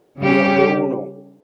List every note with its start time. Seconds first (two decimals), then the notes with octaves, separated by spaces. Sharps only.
0.20 C#3 G3 C#4 G4